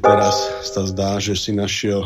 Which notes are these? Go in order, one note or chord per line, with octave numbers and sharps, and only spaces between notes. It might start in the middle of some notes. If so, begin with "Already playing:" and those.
G4 B4 C5 D#5 G#5 D#6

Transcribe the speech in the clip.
teraz sa zdá, že si našiel